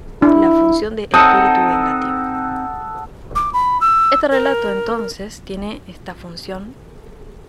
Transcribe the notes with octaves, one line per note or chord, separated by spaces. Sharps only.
D4 E4
C4 D#4 A4 F#5 A5 D#6
D6
B5
E6
A#4